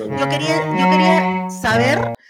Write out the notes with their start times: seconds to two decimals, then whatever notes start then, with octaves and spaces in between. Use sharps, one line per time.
0.09 C#3
0.41 D#3
0.73 F#3
1.68 A#2